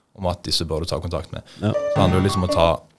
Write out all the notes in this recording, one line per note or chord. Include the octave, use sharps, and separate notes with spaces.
D5
C#2
C#6
D4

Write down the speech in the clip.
om at disse bør du ta kontakt med. Ja. Så handler jo litt om å ta,